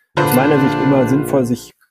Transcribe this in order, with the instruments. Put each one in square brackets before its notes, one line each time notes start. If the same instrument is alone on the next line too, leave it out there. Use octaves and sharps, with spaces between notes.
[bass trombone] A#1 [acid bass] D3 [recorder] D4 [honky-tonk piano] F4 B4 C5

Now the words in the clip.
aus meiner Sicht immer sinnvoll, sich